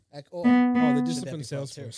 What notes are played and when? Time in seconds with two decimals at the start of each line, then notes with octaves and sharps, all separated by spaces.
0.44 B3
0.75 B3